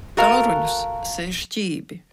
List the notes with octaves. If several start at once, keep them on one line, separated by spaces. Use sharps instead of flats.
F#4 A4 A#4 F5